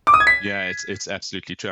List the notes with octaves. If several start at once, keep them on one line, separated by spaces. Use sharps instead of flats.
D6
D#6
G#6
B6